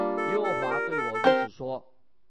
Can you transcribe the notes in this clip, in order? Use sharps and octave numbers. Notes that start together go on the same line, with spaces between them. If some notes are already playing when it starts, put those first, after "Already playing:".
Already playing: G3 A#3 D4 F4
A4
A4
C5
A#4
A#4
A4
A4
C4 G4 A#4 C5